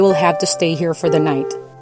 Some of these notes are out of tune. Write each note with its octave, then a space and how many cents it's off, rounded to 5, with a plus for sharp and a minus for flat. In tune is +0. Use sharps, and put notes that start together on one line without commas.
D5 +0 G5 -30
G4 +15 A#4 -45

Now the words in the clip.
will have to stay here for the night.